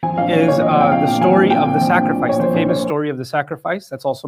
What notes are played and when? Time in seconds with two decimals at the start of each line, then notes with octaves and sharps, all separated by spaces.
0.03 F3 G#5
0.18 A#1 F5
0.32 A#1 C#5
0.47 A#2 C#5
0.62 F3 D#5
0.77 A#1 G5
0.92 A#1 F5
1.07 A#2
1.21 F3 G#5
1.36 A#1
1.50 A#1 G5
1.66 A#2
1.81 F3
1.95 A#1
2.11 A#1
2.24 A#2 C#5
2.39 F3 C5
2.54 A#1
2.69 A#3 C#5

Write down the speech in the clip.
is uh, the story of the sacrifice, the famous story of the sacrifice that's also